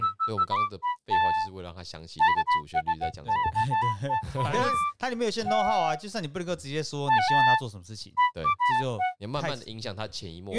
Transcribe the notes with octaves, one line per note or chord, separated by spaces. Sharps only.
E6
E6
E6
B5
D6
B5
A5
A5
B5
A5
B5
F#5
A5
F#5
A5
B5
A5
A5
A5
B5
A5
B5
B5
D6
F#5
A5
F#5
A5
B5
D6
B5
A5
F#5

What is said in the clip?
嗯所以我们刚刚的废话，就是为了让他想起这个主旋律在讲什么。对，反正因为它里面有些 know how 啊，就算你不能够直接说你希望他做什么事情，对，这就你慢慢的影响他潜移默化。